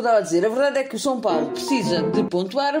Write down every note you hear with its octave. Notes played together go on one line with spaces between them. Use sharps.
B3 E4 F4 A#4
F#4
A#5
D2 A3 C5
D#2 F#3 A4 C5 A5
G3 G#3 C4 F4 G#5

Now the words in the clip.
eu estava a dizer, a verdade é que o São Paulo precisa de pontuar,